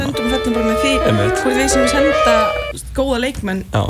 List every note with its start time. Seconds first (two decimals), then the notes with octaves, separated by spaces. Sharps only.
0.14 A4 D5
0.53 D#5
1.01 E4
1.12 F4
1.24 F#4
1.34 G4
1.46 G#4
1.59 G4
1.72 C#5 E5
1.85 D5
1.98 C#5
2.11 D5 D#5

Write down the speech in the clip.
stöndum og fellum bara með því hvort við sem senda góða leikmenn Já.